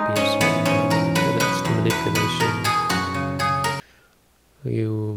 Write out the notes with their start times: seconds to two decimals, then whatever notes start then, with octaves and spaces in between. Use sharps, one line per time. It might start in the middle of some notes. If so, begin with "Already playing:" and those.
Already playing: G#3 D#4
0.16 G#2 C#4
0.41 E3 B3
0.65 G#2 C#4
0.90 E2 A#4
1.15 F#3 B4
1.40 B2 B4
1.65 E2
1.90 E2 B4
2.15 B2 B4
2.40 B2 A#4
2.64 B2 G#4
2.89 F#2 F#4
3.14 C#3
3.39 C#3 G#4
3.64 A#4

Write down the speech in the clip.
be a certain way. And it relates to manipulation. You you